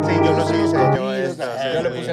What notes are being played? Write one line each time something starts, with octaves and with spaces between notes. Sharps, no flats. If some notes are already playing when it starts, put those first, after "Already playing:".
Already playing: G2 D#3 G#3 D#4
E4
G4
E4
C#3 G#3 G4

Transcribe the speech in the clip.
Sí, yo lo hice sí los sé, yo corridos, esto, ajá, sí, Yo le puse